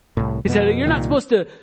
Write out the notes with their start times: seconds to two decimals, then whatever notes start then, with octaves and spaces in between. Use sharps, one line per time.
0.17 C2 A2
0.45 F2 B2 B3
0.86 C2 A#2 D#3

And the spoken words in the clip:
He said, you're not supposed to